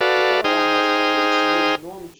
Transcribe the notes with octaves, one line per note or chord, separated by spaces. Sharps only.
F#4 A4 B4 D5 F5
D#4 G#4 C5 G5 D#6 F6